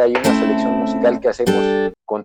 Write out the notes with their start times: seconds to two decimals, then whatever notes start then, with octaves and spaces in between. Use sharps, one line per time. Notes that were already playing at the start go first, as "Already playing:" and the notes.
0.24 C#3 A3 C4 E4 A5
1.47 G3 D4 A4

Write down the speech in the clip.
ahí una selección musical que hacemos con